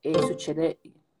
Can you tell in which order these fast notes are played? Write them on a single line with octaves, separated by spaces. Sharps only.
F3 D3 C4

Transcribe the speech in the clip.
e succede